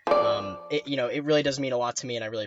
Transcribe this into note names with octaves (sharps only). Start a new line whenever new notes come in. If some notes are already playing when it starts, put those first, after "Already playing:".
F3 D5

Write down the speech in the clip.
um, it, you know, it really does mean a lot to me and I really